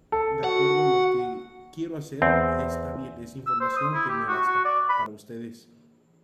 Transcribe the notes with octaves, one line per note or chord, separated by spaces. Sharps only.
A4
F#4 F#5
E2 C4
E6
C5
D#6
E4
G4
F#4
F#4
D5
B5